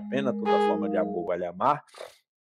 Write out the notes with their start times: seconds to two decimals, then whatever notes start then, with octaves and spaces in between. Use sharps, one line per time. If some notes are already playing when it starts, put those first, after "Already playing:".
Already playing: G#3
0.10 G#3
0.29 A#4
0.47 G#4 A#4
0.66 D#4
0.84 F5
1.02 G#4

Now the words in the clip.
pena, toda forma de amor vale amar.